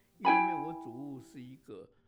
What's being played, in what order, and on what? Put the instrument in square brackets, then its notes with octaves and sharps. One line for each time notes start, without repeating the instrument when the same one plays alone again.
[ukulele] E4 G5 G#5 B5